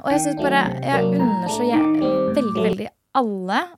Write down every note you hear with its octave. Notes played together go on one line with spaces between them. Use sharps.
D#3 G5
F#3 A3 D4
C3
F#3 A#3 D4
A2 A#5
A3 D4
D#3 D6
G3 C4
A2
F#3 A3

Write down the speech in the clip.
Og jeg synes bare jeg unner så veldig, veldig alle